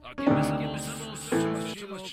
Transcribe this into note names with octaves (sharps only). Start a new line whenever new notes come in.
C#4
D2 C3 D#3 D4
A2 E3 A3